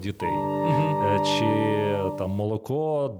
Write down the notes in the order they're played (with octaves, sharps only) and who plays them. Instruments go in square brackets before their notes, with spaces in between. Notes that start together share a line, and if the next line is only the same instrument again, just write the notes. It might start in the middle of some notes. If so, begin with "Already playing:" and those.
[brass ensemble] G2 D3 D5 A5 A#5